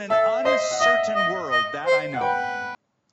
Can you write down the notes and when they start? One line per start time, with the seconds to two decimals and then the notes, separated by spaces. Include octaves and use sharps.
0.10 A4 E5
0.45 C5 D#5
0.71 F#5
0.80 D#5 E5
1.16 D#5
1.51 D#5
1.86 C5
2.14 F#5
2.21 B4 G5